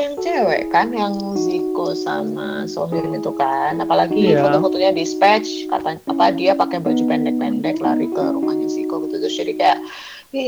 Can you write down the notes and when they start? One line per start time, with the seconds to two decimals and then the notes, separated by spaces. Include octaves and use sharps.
0.17 F#4 A4
0.57 E4 G#4
1.35 D#4 F#4
2.92 E4 G#4
3.71 E4 G#4
4.11 D#4 F#4
4.27 A4
4.38 G#4
4.50 D#4 F#4
6.07 C#4 E4
6.85 B3 D#4
7.64 D#4
7.74 E4
7.85 B3 D#4
8.03 E4
8.12 F#4
8.22 C#4 E4
8.43 D#4 F#4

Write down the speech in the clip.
yang cewek kan, yang Ziko sama Sohyun itu kan, apalagi Iya. foto-fotonya dispatch, kata apa dia pakai baju pendek-pendek lari ke rumahnya Ziko gitu terus jadi kayak, ih